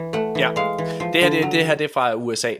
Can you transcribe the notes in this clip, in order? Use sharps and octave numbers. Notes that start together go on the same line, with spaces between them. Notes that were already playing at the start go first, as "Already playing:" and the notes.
Already playing: E3
A3 F#5
E3
G#3 F5
E3
F3
D3
F#3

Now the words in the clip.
ja, det her, det, det her det er fra USA.